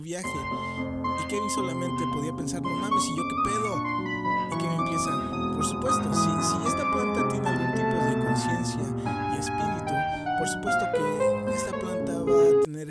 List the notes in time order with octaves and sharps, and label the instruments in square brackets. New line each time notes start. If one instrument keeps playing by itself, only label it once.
[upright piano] F1 [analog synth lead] C6
[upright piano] F1
F2
[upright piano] F2 [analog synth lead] C6
[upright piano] F2
C3
E2
A#3
C#3
[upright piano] G1 [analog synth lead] C6
[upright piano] G1 [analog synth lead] C#6
[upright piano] F2 [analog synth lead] D6
[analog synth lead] D#6
[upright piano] A#2 [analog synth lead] D6
[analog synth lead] C#6
[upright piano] D4
[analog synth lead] C6
[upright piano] F#3
[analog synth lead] B5
[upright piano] F#1 [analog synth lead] B5
[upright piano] E3 [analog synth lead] C#6
[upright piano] F2 [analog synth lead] D6
[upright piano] E1 [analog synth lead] D#6
[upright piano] E1 [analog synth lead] D#6
[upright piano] D#2 [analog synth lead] D#6
[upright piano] G#1 [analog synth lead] D#6
[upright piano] E3 [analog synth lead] D#6
[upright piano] F#2
[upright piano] F2 [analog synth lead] D6
[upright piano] G#3
C3
[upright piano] B1 [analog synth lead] A5
[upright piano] A3
B2
A#2
A#2
G3
[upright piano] G2 [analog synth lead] G#5
[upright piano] A#3
[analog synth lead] G#5
[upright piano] D#3
[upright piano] D#3 [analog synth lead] G5
[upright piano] D4
[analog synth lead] F#5
[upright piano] F#3
[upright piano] A#1 [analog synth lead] F5
[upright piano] G#3 [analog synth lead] B4
[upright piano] G#2 [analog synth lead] C5
[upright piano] D#2 [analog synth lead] C5
[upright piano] A3 [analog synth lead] C#5
[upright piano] C#3
[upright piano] C2 [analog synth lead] G#4